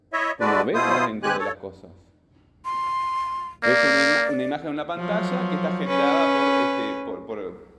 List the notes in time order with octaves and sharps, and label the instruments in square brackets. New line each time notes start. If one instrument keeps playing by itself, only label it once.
[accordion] E4 C#5 D#5 E5
D3 G#3 D4 F#4 B4 D5
B2 E4 F4 C5 D#6
D#2 G#3 C4 G4 G#5 F#6
A4 C#5
[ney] C6
[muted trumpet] A#3 [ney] D5
[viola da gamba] F3 F#3
C#4 B4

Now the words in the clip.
Tú no ves adentro de las cosas. Ves una, ima- una imagen en una pantalla que está generada por, este,